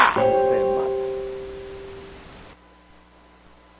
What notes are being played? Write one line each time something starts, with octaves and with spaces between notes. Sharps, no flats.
G4 C5 C#5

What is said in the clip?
y se mata.